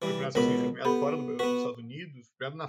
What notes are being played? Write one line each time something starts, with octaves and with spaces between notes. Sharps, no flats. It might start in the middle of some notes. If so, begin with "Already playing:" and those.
E3 G3
C#2 B2 A#4 B5
B3 G4 A4 B5
B3 F#4 B4